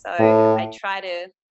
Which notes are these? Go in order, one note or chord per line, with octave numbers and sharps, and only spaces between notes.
A2